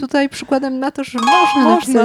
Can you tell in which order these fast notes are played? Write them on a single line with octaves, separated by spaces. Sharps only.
D#6 C#6 G#5 C6